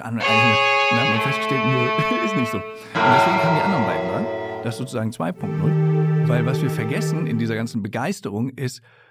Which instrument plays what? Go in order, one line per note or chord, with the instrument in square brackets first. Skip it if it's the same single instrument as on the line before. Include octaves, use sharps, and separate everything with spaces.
[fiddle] G#4 C#5
A3
[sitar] F#2 A2 A#3
[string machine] D#3 G4 A4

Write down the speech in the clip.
an und alle Und dann hat man festgestellt, nö, ist nicht so. Und deswegen kamen die anderen beiden dran. Das ist sozusagen 2.0. Weil was wir vergessen in dieser ganzen Begeisterung ist,